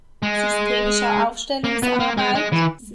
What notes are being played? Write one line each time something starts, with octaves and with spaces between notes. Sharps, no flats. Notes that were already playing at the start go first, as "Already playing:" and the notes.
G#3
A#3
B3
A#3
G#3
G#3
E3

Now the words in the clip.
systemischer Aufstellungsarbeit. Es mhm.